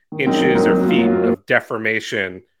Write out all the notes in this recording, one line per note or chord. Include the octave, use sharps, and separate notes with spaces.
D#3
F#3 C4 D#4 A#4
D#3
F#3 C4 D#4 A#4
F#3
A#3 F4
F#3
A#3 F4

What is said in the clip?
inches or feet of deformation